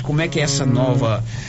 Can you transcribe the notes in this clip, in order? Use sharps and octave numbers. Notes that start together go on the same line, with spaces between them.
C#3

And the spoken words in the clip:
Como é que é essa nova